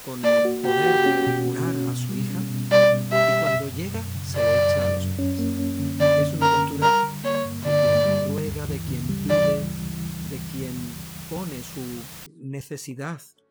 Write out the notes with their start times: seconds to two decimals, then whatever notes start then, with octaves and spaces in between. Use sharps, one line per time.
0.24 A#3 D5
0.45 F#4
0.65 F#4 G4
0.86 F#4
1.06 C#4
1.27 B2
1.48 B2
1.68 C#4
1.88 B2
2.09 G3
2.30 C#4
2.50 B2
2.72 G3 D5
2.91 B2
3.12 G4 E5
3.33 B2
3.54 F#2
3.73 F#2
3.94 F#2
4.16 C#3
4.36 F#2 D5
4.56 F#2
4.77 F#2
4.97 F#2
5.19 C#4
5.39 A#3
5.59 C#4
5.79 D3
6.00 D3 D5
6.21 D3
6.42 C#4 A#4
6.62 D3
6.83 G3 A#4
7.03 D3
7.24 A#3 C#5
7.45 G2
7.65 D3 D5
7.85 G2
8.06 G3
8.27 G2
8.48 D2
8.68 E3
8.88 C#3
9.09 G3
9.30 E3 D5
9.50 D2
9.70 D2
9.91 E3